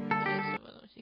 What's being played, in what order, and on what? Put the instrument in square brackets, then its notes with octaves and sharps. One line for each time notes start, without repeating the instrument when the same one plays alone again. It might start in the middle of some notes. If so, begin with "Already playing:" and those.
Already playing: [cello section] D3 G3 A#3
[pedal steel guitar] A4
G4
A4